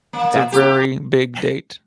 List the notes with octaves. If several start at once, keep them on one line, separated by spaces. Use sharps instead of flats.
A#3
G4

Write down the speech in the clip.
it's That's- a very big date.